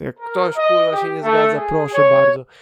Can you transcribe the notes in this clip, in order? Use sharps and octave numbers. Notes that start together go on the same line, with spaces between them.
A#4
D#5
G4
A3
G#4
C#5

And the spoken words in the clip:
Jak ktoś kurwa się nie zgadza, proszę bardzo.